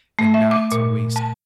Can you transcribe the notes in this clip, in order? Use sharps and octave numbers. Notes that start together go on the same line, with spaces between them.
A3
E5
D6
A#2
A5